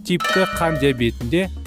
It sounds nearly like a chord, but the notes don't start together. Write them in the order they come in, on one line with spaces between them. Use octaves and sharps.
E6 D5 D#5 F#6